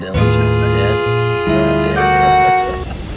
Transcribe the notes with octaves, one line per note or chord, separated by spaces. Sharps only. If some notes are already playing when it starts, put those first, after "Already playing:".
D#2 A2 F4 G#4 B4
A#2
D2 G3 E4 E5
F#4 A4 A#4 F#5 D6 G6